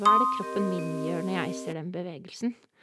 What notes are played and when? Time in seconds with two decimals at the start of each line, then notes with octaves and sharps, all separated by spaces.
0.06 C4 C6 D#6
0.42 G4 A#4 D#5
0.78 C4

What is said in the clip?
hva er det kroppen min gjør når jeg ser den bevegelsen.